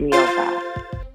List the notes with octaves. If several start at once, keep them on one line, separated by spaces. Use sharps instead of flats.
F4 C5 A6